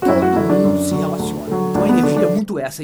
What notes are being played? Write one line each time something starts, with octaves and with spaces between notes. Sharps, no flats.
F#4
F#2 E4
F#4
D3 F#3 E4
D4
F#2
D3 F#3
D2
D3 F#3
D2 D4
B3
D3 F#3 D4
D4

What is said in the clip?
Todo mundo se relaciona. Então a energia é muito essa.